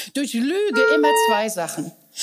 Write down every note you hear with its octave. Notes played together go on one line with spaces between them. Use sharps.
A4 A#4
A#5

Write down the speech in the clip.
durch Lüge immer zwei Sachen.